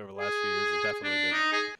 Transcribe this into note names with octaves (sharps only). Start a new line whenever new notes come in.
G#4
D4
D#4
G#4